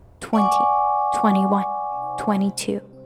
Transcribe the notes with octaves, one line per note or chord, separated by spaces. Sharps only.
D5 F#5 G#5 C#6 D6